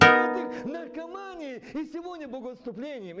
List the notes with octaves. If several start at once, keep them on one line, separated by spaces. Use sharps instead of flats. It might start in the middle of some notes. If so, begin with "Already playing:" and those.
B3 D#4 A#4